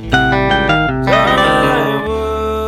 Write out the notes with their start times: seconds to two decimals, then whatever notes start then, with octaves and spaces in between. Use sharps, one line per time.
0.13 C3 F#5
0.32 G3
0.50 C#2 G5
0.69 D#3 F5
0.89 C3
1.07 G3
1.13 D#5
1.26 C#2 D#5
1.38 D5
1.44 D#3
1.63 C#3